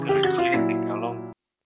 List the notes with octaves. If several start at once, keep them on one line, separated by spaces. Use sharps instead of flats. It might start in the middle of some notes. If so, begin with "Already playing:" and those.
Already playing: C#3 E3
G4
F#4
F4
A#2 F#3 E4